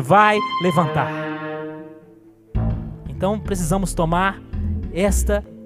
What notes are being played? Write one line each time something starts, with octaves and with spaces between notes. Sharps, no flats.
C6
D#3
A1
D#3
D3
D1
E1
F#3
B1